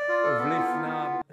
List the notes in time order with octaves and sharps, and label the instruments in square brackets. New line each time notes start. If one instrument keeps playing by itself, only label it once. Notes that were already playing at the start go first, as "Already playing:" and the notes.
Already playing: [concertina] D5
F4
A4
[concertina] B3 [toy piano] F4
[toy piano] E4 [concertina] F4
[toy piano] D4
[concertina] B3 [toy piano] E4
[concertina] B3
F4